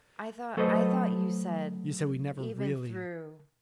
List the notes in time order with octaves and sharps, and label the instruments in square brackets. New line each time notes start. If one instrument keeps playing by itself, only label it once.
[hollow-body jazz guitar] F#3 A3 A4 B4 C5 D#5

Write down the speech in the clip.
I thought I thought you said You said we never even really- through